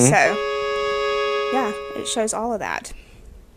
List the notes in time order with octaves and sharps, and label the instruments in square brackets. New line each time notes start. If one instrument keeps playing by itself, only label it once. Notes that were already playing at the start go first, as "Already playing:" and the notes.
[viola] G#4 C#5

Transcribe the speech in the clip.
So yeah, it shows all of that.